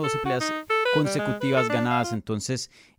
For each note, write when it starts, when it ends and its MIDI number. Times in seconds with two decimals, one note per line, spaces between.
0.04 0.22 69
0.25 0.35 66
0.40 0.59 63
0.70 0.85 69
0.86 0.99 71
1.05 1.17 55
1.19 1.36 56
1.41 1.56 71
1.57 1.69 69
1.69 1.84 62
1.91 1.99 77
2.04 2.14 65